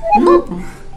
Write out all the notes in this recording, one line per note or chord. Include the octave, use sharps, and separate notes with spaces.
E5
G#5
F4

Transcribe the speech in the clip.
No.